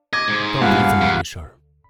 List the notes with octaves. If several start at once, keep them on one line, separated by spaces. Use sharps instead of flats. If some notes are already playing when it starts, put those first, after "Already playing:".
D#5 D6 G#6
G#2
C#2 G2 F5 F#5
F2